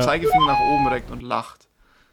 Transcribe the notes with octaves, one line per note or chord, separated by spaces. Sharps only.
A4
F#5
C6
G#5